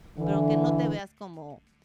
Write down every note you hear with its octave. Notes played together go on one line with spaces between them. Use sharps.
D3 E3